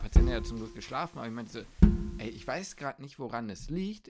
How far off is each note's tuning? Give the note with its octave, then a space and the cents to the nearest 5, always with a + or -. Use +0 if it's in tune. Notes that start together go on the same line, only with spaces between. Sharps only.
F4 -15
F4 -20